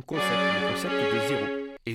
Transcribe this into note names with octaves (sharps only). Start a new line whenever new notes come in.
F#3 C#4 G#4 D5
C#4 G#4 C#5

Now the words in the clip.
concept, le concept de zéro. Et